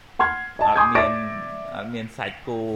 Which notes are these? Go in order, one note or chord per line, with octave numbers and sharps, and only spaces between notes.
F#5 C6 F6 G#6
D#5 A5
G#5 C6 D6 D#6 G6 G#6
D5 E5 D6 A6 A#6 D7